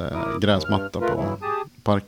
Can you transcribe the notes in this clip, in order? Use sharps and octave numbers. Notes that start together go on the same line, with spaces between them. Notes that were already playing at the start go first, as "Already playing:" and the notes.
E4 A#4 D6 D#6
D#2
G2 F6
A3 F4 A#4 B4
C#3 E3 F#3 E4
G4 G#4 A5 D#6